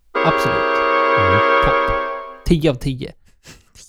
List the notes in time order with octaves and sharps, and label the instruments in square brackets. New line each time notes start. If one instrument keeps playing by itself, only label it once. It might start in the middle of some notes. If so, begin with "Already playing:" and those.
[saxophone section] C4 E4 G4 G#4 A#4 C#5